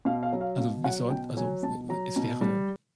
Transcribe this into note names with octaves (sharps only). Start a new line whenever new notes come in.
B2 F5
F5
F#3
F5
B2 F5
F#3 F#5
B2 G5
F#3 G#5
B2 A5
F#3 A#5
B2
G3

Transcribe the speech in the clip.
also wir sollten, also es wäre,